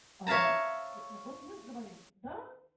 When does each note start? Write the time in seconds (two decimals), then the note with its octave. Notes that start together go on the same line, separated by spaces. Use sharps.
0.27 C#5 E5 F5 A5 A#5